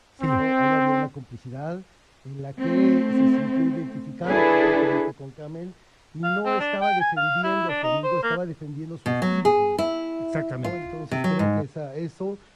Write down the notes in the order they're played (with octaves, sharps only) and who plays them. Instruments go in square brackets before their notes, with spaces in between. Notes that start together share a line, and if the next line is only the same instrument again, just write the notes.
[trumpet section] C4
[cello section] A3 C4
D4 E4 G#4 A4 B4
[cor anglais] F5
C4
D4
G5
G#5
F5
E4
D4
D#4
C5
A#3
[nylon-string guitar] B2
F#3
G#4
E4
F4
C3
F#3
G#2